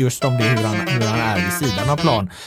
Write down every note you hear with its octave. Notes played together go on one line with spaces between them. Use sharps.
E5
D3
E4
F3
F#3
G#3
D#3
F3
B3
D4
E3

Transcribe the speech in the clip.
just om det hur han, hur han är vid sidan av plan